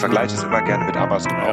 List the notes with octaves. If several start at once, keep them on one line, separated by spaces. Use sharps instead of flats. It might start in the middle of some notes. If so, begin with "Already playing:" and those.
Already playing: G#4
E3 G3
G#2
E3 G3
E2 A4
C3 F3 A#4
E2 A4
C3 F3 D#4
E2
C3 F3 E4